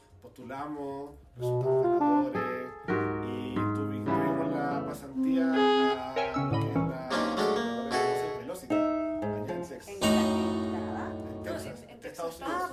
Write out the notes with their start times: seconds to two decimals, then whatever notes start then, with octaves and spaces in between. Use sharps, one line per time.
1.35 B2
1.63 C3
1.84 F4
2.01 D4
2.35 G#4 A4
2.88 G#2 F#4 G4 A#4
3.56 G#2
4.06 C#3 E3 G3 B3
4.71 A3
5.14 C4
5.54 G#4
6.16 A#4 C#5 E5 G5 G#5 F6
6.34 C#3 C#4 E6
6.51 A2 D3 D#5 B5
6.75 C2 A#2 E3 C#4
7.11 C3 D#3 A#3 C#4 D4 F4
7.37 F#3 G#3 A3 C#4 D4
7.56 A#3
7.91 B2 E4 F#4 G#4 A4
8.70 D#4 E5
9.22 G#2
9.49 F3
10.02 F#2 A2 D#4 F#4 A#5